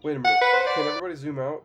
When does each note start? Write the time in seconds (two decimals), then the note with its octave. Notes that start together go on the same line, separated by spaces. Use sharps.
0.24 F#5
0.41 B4
0.53 C5
0.66 D5